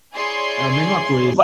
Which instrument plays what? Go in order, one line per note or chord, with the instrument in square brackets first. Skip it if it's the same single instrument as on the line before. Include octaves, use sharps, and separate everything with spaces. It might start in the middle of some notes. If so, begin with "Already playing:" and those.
[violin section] E4 G#4 C#5 D5 G#5 C6